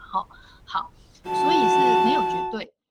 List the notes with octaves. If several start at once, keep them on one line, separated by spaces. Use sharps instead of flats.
F#4 A5